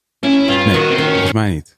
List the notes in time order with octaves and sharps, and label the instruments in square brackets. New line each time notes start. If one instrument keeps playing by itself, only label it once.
[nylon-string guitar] C#4 [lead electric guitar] E4
[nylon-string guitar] G2 [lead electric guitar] F4
[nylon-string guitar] D#3 [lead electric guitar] F#4
[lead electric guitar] C4
[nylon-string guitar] D#3
[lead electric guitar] C#4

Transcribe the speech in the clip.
Nee, volgens mij niet.